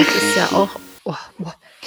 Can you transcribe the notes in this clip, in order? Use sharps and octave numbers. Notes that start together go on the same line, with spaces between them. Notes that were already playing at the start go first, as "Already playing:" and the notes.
Already playing: A#4
G#2
F#2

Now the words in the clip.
das ist ja auch oh, boah.